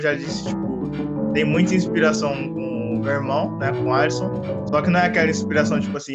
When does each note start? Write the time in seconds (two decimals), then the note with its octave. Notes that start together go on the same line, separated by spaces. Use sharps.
0.11 E3
0.29 C2
0.46 C2
0.63 C2
0.81 D3
0.99 D3
1.16 F1
1.34 F1
1.51 B1
1.68 E3
1.86 A3
2.03 A3
2.21 E3
2.39 E3
2.56 E3
2.73 A2
2.91 A2
3.08 E4
3.26 E3
3.44 E3
3.61 B2
3.79 B1
3.96 B3
4.14 B3
4.31 G1
4.49 F2
4.66 G1
4.84 F2
5.02 A3
5.19 G2
5.36 A3
5.54 A1
5.72 G2